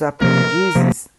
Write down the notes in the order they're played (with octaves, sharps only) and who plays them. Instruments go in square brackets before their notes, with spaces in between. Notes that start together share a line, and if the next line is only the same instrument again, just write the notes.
[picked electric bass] C3 F3 A#3 [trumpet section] A#4
[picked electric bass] C3 F3 A#3